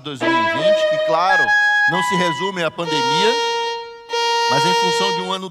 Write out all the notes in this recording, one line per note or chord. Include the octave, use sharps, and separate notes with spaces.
E4
D#5
G#5
G#5
B5
A#4
A#4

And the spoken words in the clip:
2020, que, claro, não se resumem à pandemia, mas em função de um ano